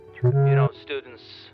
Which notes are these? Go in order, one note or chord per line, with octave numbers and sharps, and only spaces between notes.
B2
C#3